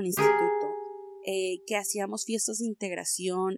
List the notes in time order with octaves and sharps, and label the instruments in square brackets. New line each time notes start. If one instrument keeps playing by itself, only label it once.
[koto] G4 G#4 A#4